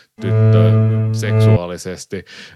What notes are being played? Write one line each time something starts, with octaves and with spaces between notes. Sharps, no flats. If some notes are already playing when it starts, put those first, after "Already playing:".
A2
A2